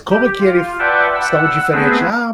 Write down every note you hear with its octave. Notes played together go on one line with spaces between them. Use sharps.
G4
F4
B4 D5 E5 F#5 G5 A5
F#5 E6
A3 B3 C4 G#4 B4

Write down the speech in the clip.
como que ele são diferentes? Ah,